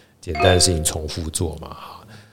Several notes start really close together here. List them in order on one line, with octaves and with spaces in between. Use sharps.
F5 F#4 C5